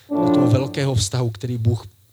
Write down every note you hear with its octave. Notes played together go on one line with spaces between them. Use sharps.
A2 F3 D4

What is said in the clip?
do toho velkého vztahu, který Bůh